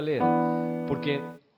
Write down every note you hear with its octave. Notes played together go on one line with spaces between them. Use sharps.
E3 B3 D4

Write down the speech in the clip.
leer, porque